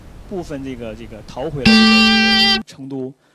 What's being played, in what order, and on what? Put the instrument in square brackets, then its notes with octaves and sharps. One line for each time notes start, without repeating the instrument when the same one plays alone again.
[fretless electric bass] A3 [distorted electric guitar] G4